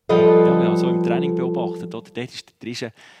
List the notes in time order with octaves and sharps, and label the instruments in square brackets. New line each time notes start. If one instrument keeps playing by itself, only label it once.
[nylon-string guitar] F3 G3 A4 B4 D#5 F5